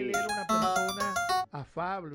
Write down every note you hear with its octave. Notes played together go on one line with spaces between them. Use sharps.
F5
G#5
A3
F#3
F5
D6
C#5
F5
F#4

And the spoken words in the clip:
él era una persona afable,